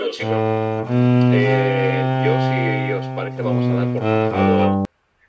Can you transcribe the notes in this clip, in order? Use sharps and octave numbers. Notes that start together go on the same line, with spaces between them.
A2
B2
C3
B2
A2
G2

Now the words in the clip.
lo sé. eh, yo, si os parece, vamos a dar por zanjado